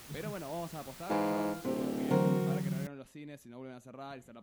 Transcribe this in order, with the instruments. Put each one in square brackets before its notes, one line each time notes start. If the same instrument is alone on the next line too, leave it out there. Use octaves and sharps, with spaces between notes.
[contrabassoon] G#2 [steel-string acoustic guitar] E3 F5
[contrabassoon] D1 [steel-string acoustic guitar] C3 G4
[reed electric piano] D3 E3 F#3 [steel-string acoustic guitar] C4 F#4 A#4